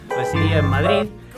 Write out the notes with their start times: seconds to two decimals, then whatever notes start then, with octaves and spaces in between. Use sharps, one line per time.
0.11 G#4 B4 G5 B5
0.33 G1 E3 C6 D6 A6 C7
0.84 C#5 D5 E5 F5 G5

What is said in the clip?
residía en Madrid